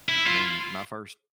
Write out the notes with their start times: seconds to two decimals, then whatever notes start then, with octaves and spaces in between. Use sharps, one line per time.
0.09 E4
0.26 F4